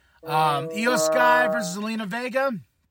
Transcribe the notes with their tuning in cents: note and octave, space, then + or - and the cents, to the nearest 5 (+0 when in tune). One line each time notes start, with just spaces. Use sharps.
E3 -30
D#3 +25